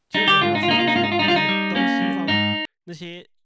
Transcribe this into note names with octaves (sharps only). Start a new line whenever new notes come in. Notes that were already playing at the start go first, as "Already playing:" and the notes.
G3 D#4
G4
G#2 F4
D#4
F4
A#3 D#4
F4
D#4
G#2 F4
D#4
F4
G3 D#4
F4
D#4
G3
A#3 C#4
G3
G#2 D#4